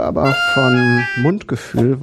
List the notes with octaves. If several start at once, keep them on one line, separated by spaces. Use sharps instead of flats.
F5
G#5
G4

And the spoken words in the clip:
aber vom Mundgefühl